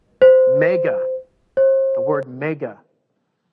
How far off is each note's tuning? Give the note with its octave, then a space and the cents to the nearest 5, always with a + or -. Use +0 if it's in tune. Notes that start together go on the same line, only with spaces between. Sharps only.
C5 -15
C5 +40